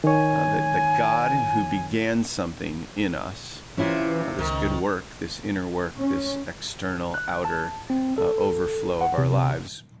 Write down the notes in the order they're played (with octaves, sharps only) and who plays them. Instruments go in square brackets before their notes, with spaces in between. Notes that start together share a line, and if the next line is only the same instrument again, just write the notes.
[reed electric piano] D#3 C#5 [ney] G#5
[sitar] C3 [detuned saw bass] E3 [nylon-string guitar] C#4 E4 F4
[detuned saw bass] C#2 [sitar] D#3 [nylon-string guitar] A#4
[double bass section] C#4
[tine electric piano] F#6
A5
C4
A4
F#5
C3